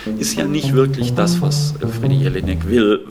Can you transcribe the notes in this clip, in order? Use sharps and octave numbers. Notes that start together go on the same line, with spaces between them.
A2
G3
C#3
B2
F3
D3
A#2
C#3
E1
E2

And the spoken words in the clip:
ist ja nicht wirklich das, was Friedi Jelinek will.